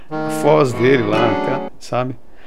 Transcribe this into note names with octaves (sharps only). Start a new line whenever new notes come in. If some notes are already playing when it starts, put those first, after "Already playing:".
D#3 A3
B2 E3 A#3 F#4
F#3 A3 C#4 D4 G#4 B4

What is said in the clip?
a foz dele lá, até, sabe?